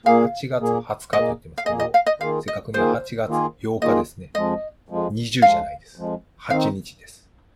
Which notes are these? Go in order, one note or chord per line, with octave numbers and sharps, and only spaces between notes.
A#2 A#3 G#4 F5
A#2 A#3 G#4
A#2 A#3 G#4 D#5
F5
A#2 A#3 G#4 D#5
D#5
F5
D#5
D#3 A#3 F4 G#4 F5
D#5
D#3 A#3 F4 G#4 C5
D#3 A#3 F4 G#4
D#3 A#3 F4 G#4 D#5
F2 F3 G#3 D#5
F2 F3 G#3
F2 F3 G#3 F5
F2 F3 G#3
D#3 C4 D#4 F5